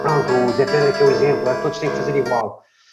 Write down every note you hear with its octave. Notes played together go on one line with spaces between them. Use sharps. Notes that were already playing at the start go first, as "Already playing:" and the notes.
Already playing: C#2
A#4
G3 C#4
D4
G3 E4
F4
E4
C#2 A4
E3
C#2
A#4